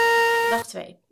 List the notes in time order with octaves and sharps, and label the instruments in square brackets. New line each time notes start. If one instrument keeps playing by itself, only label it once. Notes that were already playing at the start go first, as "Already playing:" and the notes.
Already playing: [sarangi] A#4